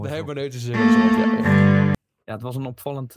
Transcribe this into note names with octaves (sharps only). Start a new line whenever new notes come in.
A3 A#3
G2 D3